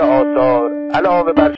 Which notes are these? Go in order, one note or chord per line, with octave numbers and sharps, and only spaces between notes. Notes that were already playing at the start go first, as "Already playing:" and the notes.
Already playing: D4
D4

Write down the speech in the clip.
آثار علاوه بر